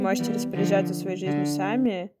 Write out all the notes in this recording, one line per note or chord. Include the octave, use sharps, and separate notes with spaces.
E3 G3
D3 F3
D3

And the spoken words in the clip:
можете распоряжаться своей жизнью сами,